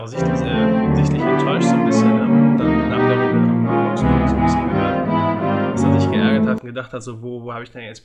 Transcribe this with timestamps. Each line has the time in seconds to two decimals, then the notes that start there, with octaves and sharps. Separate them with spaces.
0.14 D#2 C#3 E3 G3 C4
0.50 C#3 F3 A3 C4
0.83 D#2 D3 F#3
1.19 D3 F#3 B3 E4 G4
1.54 C#3 F3 A#3 D4 F4
1.89 A#2 F#3 A3 C#4
2.24 D3 G3 A#3 C#4
2.59 D2 C3 F3 A#3 D#4
2.94 B2 G3 B3 D#4 G4
3.29 A#2 F3 A#3
3.64 D#3 G#3 C#4 F4
3.99 C#2 C3 E3 G#3 B3
4.34 G#2 E3 G#3 B3
4.69 G2 D#3 G3 C4 F4
5.04 G#2 E3 G#3 B3 E4
5.39 G#2 D#3 G3 C4 F4
5.74 G2 D3 F#3 A#3 C#4
6.09 G#2 E3 A3